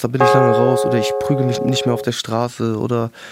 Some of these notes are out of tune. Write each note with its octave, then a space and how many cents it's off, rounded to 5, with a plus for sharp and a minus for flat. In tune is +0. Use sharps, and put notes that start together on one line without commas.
G#4 +10 C#5 -40 F#5 +0